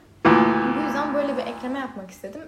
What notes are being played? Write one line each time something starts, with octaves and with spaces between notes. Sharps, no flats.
D2 A#2 E3